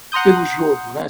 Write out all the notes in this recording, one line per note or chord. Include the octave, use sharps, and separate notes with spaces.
F#5 A#5 C6 D#6 G6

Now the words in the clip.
pelo jogo. Né?